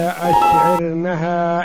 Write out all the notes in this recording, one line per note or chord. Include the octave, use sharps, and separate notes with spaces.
G#5
A#5
E5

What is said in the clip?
أشعرنها